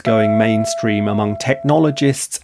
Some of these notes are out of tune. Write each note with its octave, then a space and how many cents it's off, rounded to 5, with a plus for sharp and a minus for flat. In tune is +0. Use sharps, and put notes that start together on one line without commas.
E5 +25